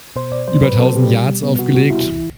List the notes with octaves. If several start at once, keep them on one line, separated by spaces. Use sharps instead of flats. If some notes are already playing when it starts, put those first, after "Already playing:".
B2 C5
B2 D5
F#3 C5
B2 B4
C4 A4
B2 G4
G3
G3
B3
C3 F#4
C3 F#4
C3 E4
E3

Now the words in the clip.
über 1000 Yards aufgelegt.